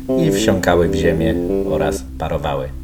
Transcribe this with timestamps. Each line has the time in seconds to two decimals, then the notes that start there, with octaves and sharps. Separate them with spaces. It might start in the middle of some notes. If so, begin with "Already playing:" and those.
0.09 C3
0.24 G2
0.40 A2
0.71 F2
0.87 G2
1.03 G2
1.18 A2
1.34 F2
1.49 G2
1.64 G2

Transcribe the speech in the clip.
i wsiąkały w ziemię oraz parowały.